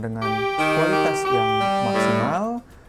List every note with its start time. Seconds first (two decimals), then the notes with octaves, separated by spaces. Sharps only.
0.22 G4
0.57 D#3
0.91 G4
1.25 G4
1.60 G3
1.93 A2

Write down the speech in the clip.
dengan kualitas yang maksimal,